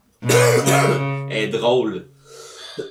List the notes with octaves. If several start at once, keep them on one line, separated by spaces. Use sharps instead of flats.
B2
C#3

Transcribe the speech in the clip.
euh, Elle est drôle.